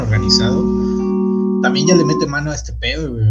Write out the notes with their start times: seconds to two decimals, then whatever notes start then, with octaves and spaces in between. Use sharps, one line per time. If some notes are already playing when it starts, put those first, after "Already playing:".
0.13 G3 A#3 C#4 F#4 D6
0.99 G3 A#3 C#4 F#4
1.85 B3 D4 F#4 C6